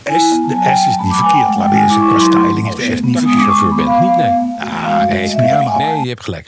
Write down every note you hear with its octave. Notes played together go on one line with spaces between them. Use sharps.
E4 G#5
B3
A5
F#3 G#5
G5
F#3 G5
A5
A3 B5
D6
A3 G#5
G5
G#3 F#5
G5
G#3
G#5
E4 D6
C#6
D6
F#3
C6
A3
A3
B3
B3
G#3 D#6
D6
G#3 C#6
D6
B3 B5
F5
B3
F5
A3 F5
A3
F#4
G#3 F5
A3
D#5
A3 E5
F5
A3 F#5
G#5
A3
A5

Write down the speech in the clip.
de S, de S is niet verkeerd. Laten we eerst qua styling is Als de je S niet verkeerd. taxichauffeur bent, niet nee. Ah, dat nee, is niet helemaal. Nee, je hebt gelijk.